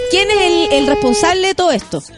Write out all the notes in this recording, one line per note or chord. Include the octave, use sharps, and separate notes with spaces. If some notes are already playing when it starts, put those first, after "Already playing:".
Already playing: B4
G#4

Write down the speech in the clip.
¿Quién es el, el responsable de todo esto?